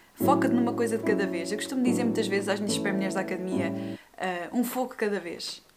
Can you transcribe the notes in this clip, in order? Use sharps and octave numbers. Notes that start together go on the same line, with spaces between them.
A2 F#3 C#4 E4
F#3 C#4 E4
A2 F#3 B3 D4
E3 A3 C#4 E4
A2 G3 C#4 E4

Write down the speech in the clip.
Foca-te numa coisa de cada vez. Eu costumo dizer muitas vezes às minhas mulheres da academia uh, um foco cada vez.